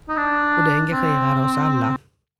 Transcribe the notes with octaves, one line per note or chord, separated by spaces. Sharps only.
D#4
D4
C4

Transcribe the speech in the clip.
Och det engagerar oss alla.